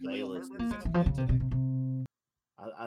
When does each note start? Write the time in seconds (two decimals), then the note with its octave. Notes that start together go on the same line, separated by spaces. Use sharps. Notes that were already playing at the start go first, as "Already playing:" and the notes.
Already playing: C4
0.59 A#3
0.71 G#3
0.85 E3
0.94 F3
1.06 C#3
1.17 C3
1.29 C3
1.40 C3
1.51 C3